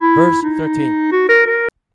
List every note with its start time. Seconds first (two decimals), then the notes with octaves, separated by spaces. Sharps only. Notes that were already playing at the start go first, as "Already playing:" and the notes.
Already playing: E4
0.42 D#4
1.12 F#4
1.29 A#4
1.46 A#4